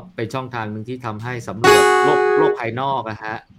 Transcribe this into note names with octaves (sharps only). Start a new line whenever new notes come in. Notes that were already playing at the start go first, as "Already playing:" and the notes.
F#4 G#4